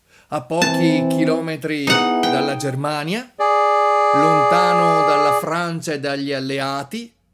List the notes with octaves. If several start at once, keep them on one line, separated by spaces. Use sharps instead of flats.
E3 C4 A5
B3 D#4 E4 G#4 F#5
G5
G#4 D5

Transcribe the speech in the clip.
A pochi chilometri dalla Germania, lontano dalla Francia e dagli alleati,